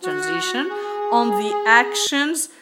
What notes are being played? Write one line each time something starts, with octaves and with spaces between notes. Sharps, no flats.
F#4
G#4